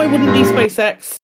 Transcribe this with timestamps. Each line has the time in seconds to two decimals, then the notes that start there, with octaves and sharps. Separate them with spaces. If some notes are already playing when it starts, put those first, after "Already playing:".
Already playing: A#2 G#3 C#4 F4
0.26 G2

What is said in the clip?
I wouldn't do SpaceX.